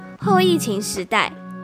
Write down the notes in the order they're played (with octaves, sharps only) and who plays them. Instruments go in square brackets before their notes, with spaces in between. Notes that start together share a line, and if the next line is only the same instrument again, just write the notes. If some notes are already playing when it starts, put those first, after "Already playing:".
[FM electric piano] C3 F3 G3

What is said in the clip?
《后疫情时代